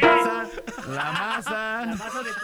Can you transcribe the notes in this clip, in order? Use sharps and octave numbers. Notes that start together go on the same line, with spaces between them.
E4 F4 A#4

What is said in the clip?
masa, la La masa. la masa de